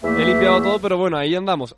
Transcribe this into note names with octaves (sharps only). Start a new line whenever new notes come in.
E2 A3 A#3 E5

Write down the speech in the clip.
He limpiado todo, pero bueno, ahí andamos.